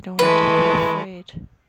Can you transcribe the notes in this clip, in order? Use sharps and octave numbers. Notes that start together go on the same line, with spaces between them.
E3 G#3 A3 B4